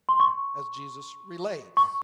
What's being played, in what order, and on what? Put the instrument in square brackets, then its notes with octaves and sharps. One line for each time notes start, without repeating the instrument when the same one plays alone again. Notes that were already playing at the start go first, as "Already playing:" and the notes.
[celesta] C6
C#6
C#6